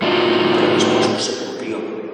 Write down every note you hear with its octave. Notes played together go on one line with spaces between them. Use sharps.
A2 A3 D4 D#4 F4 F#4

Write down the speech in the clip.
pero después no se cumplió.